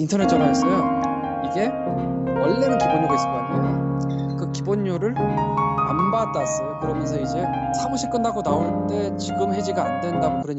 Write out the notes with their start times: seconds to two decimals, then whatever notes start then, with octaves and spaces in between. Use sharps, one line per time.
0.20 F2 D#3 A#3 C#4 F5
0.36 F5
0.41 G5
0.62 C#6
0.73 C#6
0.83 C6
1.03 G#5
1.24 G5
1.45 F5
1.65 D#5
1.86 C#2 C3 F3 A#3
2.27 C5
2.36 A#4
2.45 C5
2.64 F5
2.69 D#5
2.81 G#5
2.90 G5
3.10 C#6
3.51 C#2 C#3 F3 A#3 C#4
5.16 D#2 C#3 G#3 G#5
5.37 A#5
5.57 C#6
5.78 D#6
5.89 D#6
5.99 C#6
6.40 D#5
6.82 C2 C3 D#3 A#3 C#4 G5
7.03 D#5
7.23 F5
7.43 G#5
7.53 G5
7.63 F5
7.72 G5
8.47 G2 F3 G#3
9.29 F5
9.57 D#5
9.85 C#5
10.12 C#2 C#3 F3 C4 F5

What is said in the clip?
인터넷 전화였어요. 이게 원래는 기본료가 있을 거 아니에요. 그 기본료를 안 받았어요. 그러면서 이제 사무실 끝나고 나올 때 지금 해지가 안 된다 뭐 그런